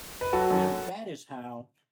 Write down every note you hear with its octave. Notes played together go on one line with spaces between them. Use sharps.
B4
F#3 F#4 A4
F#2